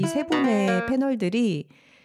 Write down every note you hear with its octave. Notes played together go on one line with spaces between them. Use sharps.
E4
B2
C4
A#3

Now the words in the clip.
이세 분의 패널들이